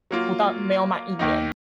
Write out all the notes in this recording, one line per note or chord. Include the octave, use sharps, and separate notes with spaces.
F#3 A#3 F4
D#2 D#3 A#3 D#4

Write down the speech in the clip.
不到没有满一年。